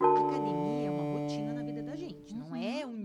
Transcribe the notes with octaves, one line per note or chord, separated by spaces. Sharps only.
D3 F#4 A#4 A5